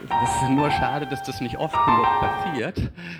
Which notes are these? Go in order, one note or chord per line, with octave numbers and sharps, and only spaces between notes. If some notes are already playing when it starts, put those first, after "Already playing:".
G5 A#5
G5 A#5
A5
G5
A#5 D6
A5 C6
G5 A#5
G5